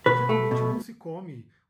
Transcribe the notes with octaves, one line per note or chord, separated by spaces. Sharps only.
B2 B4
A3
B2